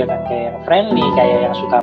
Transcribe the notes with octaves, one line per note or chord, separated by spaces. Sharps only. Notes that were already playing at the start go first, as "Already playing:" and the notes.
Already playing: E2 B2 G3 B3 B4
E5
G5
G2 D3 F#3 B3 A5
B5
A5
C#5
B4
C#5